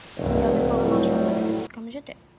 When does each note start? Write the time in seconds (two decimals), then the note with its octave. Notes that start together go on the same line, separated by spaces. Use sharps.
0.17 F1 C#2 G2 A#2
0.82 A2 F#3 G3